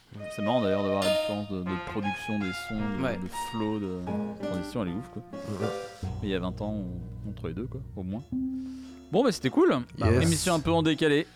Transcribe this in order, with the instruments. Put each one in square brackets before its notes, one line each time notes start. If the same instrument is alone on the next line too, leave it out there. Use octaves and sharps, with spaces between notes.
[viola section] D#5
[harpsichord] D#4 F4
[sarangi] F3
G#5
F5
A#3
A#5
[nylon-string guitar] F2 A#2 G#3 G#5
G3 D4
F3
C#4
G4 B4 D5 E5 F5
[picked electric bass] A#1 F#2
[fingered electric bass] C4
F#2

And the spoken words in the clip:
C'est marrant d'ailleurs de voir la différence de, de production des sons, de, Ouais. de flow, de transition, elle est ouf quoi. Mais il y a 20 ans on- entre les deux quoi, au moins. Bon bah c'était cool. Yes. Émission un peu en décalé,